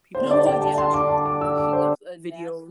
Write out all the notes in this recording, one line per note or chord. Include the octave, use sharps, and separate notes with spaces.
D3 G3 D4 C5
D5
G5
A5
C6
D6
A5
D6
E6
D6
C5